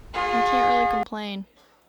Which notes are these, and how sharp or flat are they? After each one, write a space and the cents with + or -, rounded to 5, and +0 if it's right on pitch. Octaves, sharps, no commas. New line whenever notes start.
F4 +40 G#4 -25